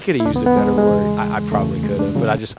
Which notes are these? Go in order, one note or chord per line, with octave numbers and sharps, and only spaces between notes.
E4
D2 C#3 E3 D4
B3
B3
G#3
G#3
E2 C#3 E3
E2 C#3 E3 A3
G#3
D4
C#3 E3 F#3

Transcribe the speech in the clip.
could have used a better word, I, I probably could have, but I just